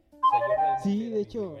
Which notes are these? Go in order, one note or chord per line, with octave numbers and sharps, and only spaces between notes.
C6
G#5
D5
D#5
G5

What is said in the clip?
O sea, yo realmente. Sí, de hecho.